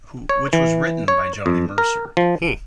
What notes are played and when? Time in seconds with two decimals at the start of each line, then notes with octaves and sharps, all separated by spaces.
0.29 C#5
0.53 E3
1.08 C#5
1.46 F2
1.78 A#4
2.17 F3